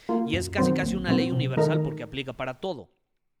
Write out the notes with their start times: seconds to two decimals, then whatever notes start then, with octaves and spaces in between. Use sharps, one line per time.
0.09 A#3 F4
0.33 F#2
0.58 D#3 F#3 C4
0.83 A#1
1.07 A#2 F#3 C4
1.32 C3
1.57 D#3 A3 D#4 A#4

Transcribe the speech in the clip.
Y es casi casi una ley universal porque aplica para todo.